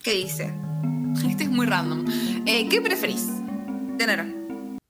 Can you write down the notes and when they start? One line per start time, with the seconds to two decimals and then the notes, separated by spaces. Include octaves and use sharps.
0.23 D#3
0.43 G3
0.63 D#3
0.83 B3
1.04 D#3
1.25 G3
1.45 D#3
1.65 B3
1.85 F4
2.05 A#3
2.26 G3
2.46 C#4
2.67 F4
2.87 A#3
3.08 G3
3.28 C#4
3.48 G#3
3.68 C4
3.89 G#3
4.09 E4
4.29 G#3
4.50 C4